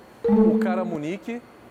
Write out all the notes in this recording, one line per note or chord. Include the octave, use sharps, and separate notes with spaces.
G#3 A3 A4 A#4